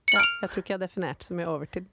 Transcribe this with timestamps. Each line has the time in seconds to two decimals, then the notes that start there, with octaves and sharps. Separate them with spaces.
0.08 C#7
0.12 F#7
0.16 F6
0.20 D7
0.23 F7